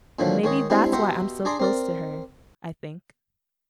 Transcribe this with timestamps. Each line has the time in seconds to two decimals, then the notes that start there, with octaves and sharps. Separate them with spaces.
0.19 A#2 D3 D#3 F3 F#3
0.44 D#3 G#3 C#5 D#5
0.70 G3 G#3 C4 D4 E4 G4
0.93 B2 G4 E5 F#5 A#5 C6
1.45 D4 G#4 D5 A#5 C6 D6
1.60 C4 A#4 D5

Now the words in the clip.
Maybe that's why I'm so close to her, I think.